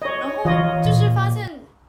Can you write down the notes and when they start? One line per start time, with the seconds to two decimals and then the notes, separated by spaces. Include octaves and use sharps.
0.02 C#5 D#5
0.45 E3 F4 C#5 D#5
0.85 A#2